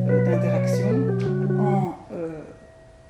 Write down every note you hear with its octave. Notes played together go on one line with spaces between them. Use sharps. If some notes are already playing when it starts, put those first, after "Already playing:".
Already playing: B2 F#3
B4
D5
C#5
B4
A4
G4
C#3 G3 F#4
F#4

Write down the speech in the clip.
d'interaction en, euh,